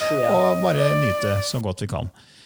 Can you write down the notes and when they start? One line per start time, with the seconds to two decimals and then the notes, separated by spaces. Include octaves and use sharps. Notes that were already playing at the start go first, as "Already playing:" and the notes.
Already playing: D#5
0.78 D5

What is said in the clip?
ja. Og bare nyte så godt vi kan.